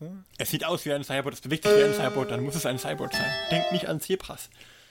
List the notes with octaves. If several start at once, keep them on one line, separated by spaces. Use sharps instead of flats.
G#3
G4
E5 A5
F4 D#5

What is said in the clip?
hm? Es sieht aus wie ein Cybot, es bewegt sich wie ein Cybot, dann muss es ein Cybot sein. Denkt nicht an Zebras.